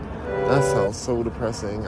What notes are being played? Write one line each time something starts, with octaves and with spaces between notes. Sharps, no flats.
C#3 G3 B4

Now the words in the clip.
That sounds so depressing.